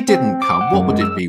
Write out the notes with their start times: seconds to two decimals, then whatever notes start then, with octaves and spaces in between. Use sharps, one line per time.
0.08 C4
0.42 D6
0.61 F#5
0.74 F#2
0.87 G#3
1.01 E6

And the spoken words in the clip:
didn't come, what would it be